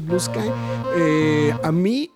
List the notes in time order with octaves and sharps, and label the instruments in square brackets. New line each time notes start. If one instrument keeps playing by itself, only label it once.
[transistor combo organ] A#2 [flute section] C5
[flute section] D5
[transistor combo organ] A#2 [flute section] C5
[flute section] C5
[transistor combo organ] C4 [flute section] C5
[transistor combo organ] A#2
[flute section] C5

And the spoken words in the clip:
Blue Sky. Eh, a mí,